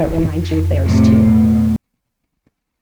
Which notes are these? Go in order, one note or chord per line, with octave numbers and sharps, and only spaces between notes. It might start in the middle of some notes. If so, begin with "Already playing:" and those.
Already playing: E4
F2
F2
A2 C3 A3
B2 A3